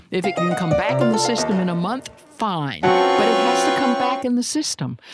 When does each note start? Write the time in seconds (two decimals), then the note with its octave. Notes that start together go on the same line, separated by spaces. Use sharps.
0.24 F5
0.37 D#5
0.51 F#5
0.71 D5
0.89 C3
1.01 F4
1.14 A4
1.25 F5
1.38 D#2
1.51 F#2
2.83 F#3 C4 C#4 F4 B4 F#5 A5 C#6